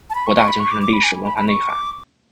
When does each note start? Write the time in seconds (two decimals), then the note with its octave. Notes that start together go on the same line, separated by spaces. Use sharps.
0.10 A5
0.15 B5
0.27 C#6
0.37 C#6
0.48 B5
0.60 C#6
0.71 D6
0.82 D6
0.93 B5
1.04 G#5
1.26 B5
1.38 B5
1.48 C#6
1.70 D6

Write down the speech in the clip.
博大精深的历史文化内涵。